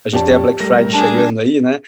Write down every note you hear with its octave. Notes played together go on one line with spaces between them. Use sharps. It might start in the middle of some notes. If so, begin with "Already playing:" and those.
F2 C#4 G4 D5 G5 A5
G3 A3 A#4 A#6
D4 G#4 A5